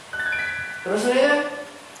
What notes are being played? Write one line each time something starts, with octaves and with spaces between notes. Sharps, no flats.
F#6
A6
G#6
D7
B6